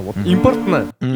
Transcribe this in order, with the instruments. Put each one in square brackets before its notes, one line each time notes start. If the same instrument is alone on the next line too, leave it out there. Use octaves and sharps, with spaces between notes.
[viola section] D3 D4 [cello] A#3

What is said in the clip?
Вот Мгм. импортное, М.